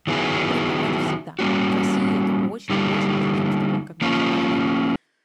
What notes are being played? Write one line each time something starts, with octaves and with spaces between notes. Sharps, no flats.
D#3 F#3 B3 E4 G#4
G3 A#3 C#4 F#4
D3 G3 A#3 D#4 G4
F3 A#3 C#4 F4